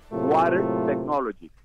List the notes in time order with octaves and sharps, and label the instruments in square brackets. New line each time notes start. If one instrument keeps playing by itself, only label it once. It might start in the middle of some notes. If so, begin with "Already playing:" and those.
[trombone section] A2 C3 F#3 A3 A#3 F4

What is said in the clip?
Water Technology.